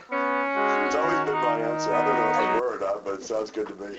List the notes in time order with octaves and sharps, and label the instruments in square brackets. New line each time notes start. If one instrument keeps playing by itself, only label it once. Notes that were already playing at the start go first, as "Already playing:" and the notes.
[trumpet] B3 [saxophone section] C#4
[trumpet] G#3 [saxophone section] F#4
[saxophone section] D#3 [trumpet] C#4
[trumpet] D#4
[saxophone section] D#3
[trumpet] D#4
[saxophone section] B3
F#3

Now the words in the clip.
It's always been my answer. I don't know if they were or not, but it sounds good to me.